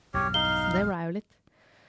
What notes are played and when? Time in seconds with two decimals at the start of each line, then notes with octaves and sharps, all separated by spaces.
0.14 B1 E2 G2 G4 C#5 F6
0.34 D#4 F5 G7